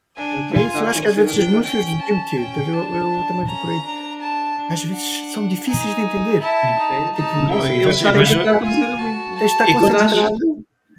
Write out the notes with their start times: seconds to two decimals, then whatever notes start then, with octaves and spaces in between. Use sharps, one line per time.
0.16 D4 G#5
0.53 F4 G#5
0.91 C#4
1.27 D4 G5
1.64 C#4 G5
2.01 A5
2.37 C#4 G5
2.73 D4 A5
3.11 D4
3.47 C#4 A#5
3.84 D4
4.21 A5
4.57 D4
4.95 F#5
5.67 D#4 G#5
6.41 E4 A5
6.78 D#4
7.15 D#4 A5
7.51 E4 G5
8.25 F#5
8.62 F4 G#5
8.99 F#4 A5
9.35 A5